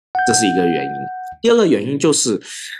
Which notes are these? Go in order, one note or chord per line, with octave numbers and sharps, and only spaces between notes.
F#5 G6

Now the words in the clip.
这是一个原因。第二个原因就是，